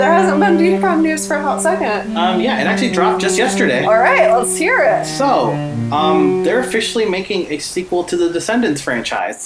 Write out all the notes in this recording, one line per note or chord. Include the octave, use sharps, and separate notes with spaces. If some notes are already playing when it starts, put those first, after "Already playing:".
Already playing: G3
G3
A3
G3
F#3
F#3
G3
F#3
D#3
D3
A#2
F#3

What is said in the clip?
There hasn't been DCOM news for a hot second. Um, yeah, it actually dropped just yesterday. All right, let's hear it. So, um, they're officially making a sequel to the Descendants franchise.